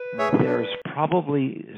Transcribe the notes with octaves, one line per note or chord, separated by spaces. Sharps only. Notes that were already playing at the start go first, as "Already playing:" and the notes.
Already playing: B4
G#4 C#5 E5
D4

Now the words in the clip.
there's probably